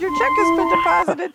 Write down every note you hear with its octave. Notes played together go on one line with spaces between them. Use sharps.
D4 C6
E4
A#5
C6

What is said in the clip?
Your check has been deposited.